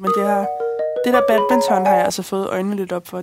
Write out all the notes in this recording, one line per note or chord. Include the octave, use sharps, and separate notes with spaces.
A#4 D#6
D5
F#5
A#4
D#5
B4
C#5 D6
G#4
B5
C#5 A#5
F#5
D5 G#5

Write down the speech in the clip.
Men det, har, det der badminton har jeg altså fået øjnene lidt op for.